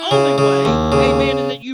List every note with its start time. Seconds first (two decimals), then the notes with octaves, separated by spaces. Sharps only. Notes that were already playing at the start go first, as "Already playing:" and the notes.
Already playing: E4
0.11 C#3
0.38 C#3
0.65 D#2
0.92 C#3